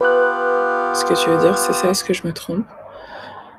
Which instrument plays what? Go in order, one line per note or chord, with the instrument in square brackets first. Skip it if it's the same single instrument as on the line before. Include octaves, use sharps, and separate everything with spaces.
[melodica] B3 F4 G4 [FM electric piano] B4 F#6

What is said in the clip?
Ce que tu veux dire c'est ça, est-ce que je me trompe?